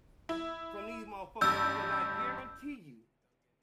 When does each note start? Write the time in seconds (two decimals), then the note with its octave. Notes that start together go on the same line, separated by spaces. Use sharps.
0.29 E4
1.41 A1 G2 E6 G6